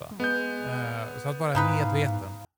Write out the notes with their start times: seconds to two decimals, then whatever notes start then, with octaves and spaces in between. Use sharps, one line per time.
0.20 G#3 B3 G6
1.55 G#2 E3 D#4 B4 F5